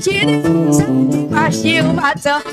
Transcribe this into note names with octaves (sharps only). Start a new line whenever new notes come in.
D3
E3
E3
D3
C3
D3
A2
A2
A2
C3